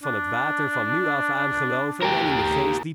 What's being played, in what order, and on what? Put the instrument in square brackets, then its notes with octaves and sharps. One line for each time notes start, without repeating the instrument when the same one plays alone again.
[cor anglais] D4
[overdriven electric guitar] G4 A#4